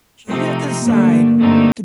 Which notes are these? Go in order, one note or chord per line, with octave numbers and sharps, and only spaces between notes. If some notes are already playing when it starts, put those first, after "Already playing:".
C3 F3 A3 C4 D#4
G2 D3 A3 A#3
G2 D3 A3 C4 D#4